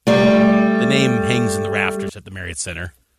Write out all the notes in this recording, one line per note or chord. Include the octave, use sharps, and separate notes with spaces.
G3 A3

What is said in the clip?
The name hangs in the rafters at the Marriott Center.